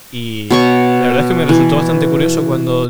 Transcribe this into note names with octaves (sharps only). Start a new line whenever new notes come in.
B2 C#5 C#6
E3